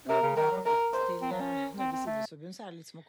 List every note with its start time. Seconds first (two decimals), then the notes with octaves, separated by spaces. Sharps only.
0.08 C3 A#4
0.22 C#3
0.36 D#3 A#4
0.51 F#3
0.66 A#4
0.93 C5
1.22 C4
1.31 F#3
1.40 C#4
1.79 C4
1.93 C4
2.06 A3